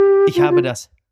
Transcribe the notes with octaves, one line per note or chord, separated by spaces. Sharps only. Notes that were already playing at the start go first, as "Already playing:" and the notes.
Already playing: G4
F4
F4